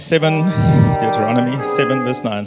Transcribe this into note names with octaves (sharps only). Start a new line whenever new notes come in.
D#3 G3
B3 C4 D4 G#4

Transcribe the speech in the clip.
7, Deuteronomy 7, verse 9